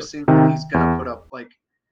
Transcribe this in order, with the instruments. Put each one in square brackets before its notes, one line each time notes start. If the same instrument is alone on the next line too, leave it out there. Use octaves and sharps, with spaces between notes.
[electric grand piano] C3 D#3
E2